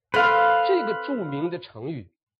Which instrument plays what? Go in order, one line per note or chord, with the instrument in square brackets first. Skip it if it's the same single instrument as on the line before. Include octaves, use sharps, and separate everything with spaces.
[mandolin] C4 A4 C5 [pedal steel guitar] B4 F5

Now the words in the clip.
这个著名的成语